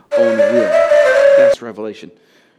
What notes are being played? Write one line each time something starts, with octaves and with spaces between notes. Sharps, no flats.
D5
C#5
D5
D#5
E5
D5
C5
C#5